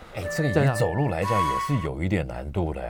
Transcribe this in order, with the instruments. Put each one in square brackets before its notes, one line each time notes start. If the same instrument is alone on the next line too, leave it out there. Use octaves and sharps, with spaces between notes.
[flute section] D5
[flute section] B5 [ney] C#6